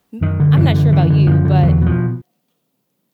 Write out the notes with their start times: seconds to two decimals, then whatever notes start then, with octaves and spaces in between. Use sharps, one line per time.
0.21 F#2 D#3
0.40 D3
0.57 F#2 E3
0.75 D3
0.92 F#2 E3
1.10 D3
1.27 F#2 F3
1.45 D3
1.63 E2 F#3
1.81 B2
1.86 F3